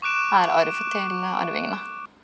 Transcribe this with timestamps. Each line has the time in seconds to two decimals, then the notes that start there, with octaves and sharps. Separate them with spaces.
0.02 C#6 D6 F#6 D7 E7